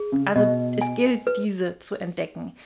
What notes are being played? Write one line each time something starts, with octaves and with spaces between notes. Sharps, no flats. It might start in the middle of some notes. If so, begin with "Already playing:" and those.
Already playing: G#4
C#3
B2 D#5
G#5
B4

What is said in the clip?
Also es gilt, diese zu entdecken.